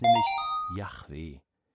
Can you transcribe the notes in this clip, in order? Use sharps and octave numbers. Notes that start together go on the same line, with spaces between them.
F5
A#5
G5
D#6